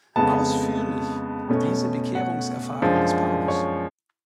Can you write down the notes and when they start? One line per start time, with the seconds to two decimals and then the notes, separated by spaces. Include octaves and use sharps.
0.16 F2 C#3 G#3 B3 A5
1.49 B2 A3 C#4
2.15 F#5
2.82 F#2 F3 G#3 D4
3.48 C#5